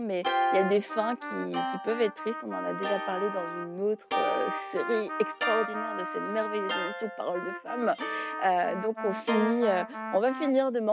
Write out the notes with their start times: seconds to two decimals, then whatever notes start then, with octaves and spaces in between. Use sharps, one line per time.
0.24 F4 G4 C5 G5
0.89 D#4
1.20 D4
1.53 C4 D5 G5 A#5
1.86 D4
2.17 D#4
2.49 D#4
2.83 G4 A#4 D#5 A5
4.11 D#4 G4 A#4 D5
4.76 F4
5.08 D#4
5.41 D#4 D5 F5 A#5 D6
5.73 D#4
6.69 C5 F5 A5
7.34 F4
7.67 D#4
7.98 D#4 A4 D5 A5 D6
8.63 A3
8.96 A3
9.27 A#3 A#4 D#5 A5 C6
9.61 A3
9.93 A3
10.24 C4